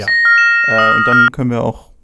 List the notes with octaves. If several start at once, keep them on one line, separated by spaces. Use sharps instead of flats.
A#6
F6
E7
D#6
F6